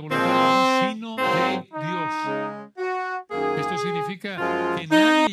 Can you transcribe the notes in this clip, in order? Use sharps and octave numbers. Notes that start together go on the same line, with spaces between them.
A#2 F3 G#3 C4
G#2 F#3 A#3 C4
D#4
C#3 G#3
F#4
F#2 D#3 A#3 G#4
F#2 F3 G#3 F4
D#4